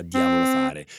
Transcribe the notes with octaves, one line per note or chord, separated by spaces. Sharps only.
C4